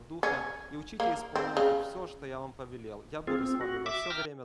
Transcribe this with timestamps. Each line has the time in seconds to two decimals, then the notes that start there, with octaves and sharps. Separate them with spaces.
0.23 C#4
1.00 A#3
1.35 C4
1.57 C#3
3.27 C4 F4 G#4
3.41 C4
3.61 F#4
3.86 E5 D6
4.10 G5 A#5 F6